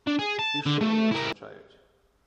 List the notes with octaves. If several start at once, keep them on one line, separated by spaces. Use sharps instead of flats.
D4
G#4
A5
D3
A3
E4 A#4